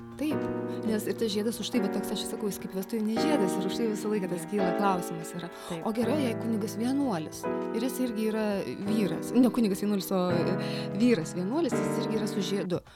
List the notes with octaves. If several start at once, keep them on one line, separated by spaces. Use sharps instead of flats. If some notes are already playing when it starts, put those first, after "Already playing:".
Already playing: A#2
A#2 F#3 B3 D#4
G3 A#3 C#4 F#4
D#3 F#3 A#3 D#4 G4
A3 C#4 E4 G4
A2 E3 G3
F#3 B3 E4 G#4 B4
D#3 G3 B3
C#3 E3 G#3 B3
D3 G3 A#3 D#4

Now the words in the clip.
Taip. Nes ir tas žiedas už tai, va toks aš sakau, jis kaip vestuvinis žiedas ir už tai visą laiką tas yeah. kyla klausimas yra. Taip. O gerai, jei kunigas vienuolis. Ir jis irgi yra vyras, ne kunigas vienuolis, o vyras vienuolis, jis irgi yra su žiedu.